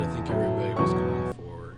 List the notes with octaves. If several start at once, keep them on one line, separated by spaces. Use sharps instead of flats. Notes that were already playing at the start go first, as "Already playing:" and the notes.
Already playing: E2 C#3 E3 A5
A2 F#3 A3
E2 B2 F#3 C#4 C#6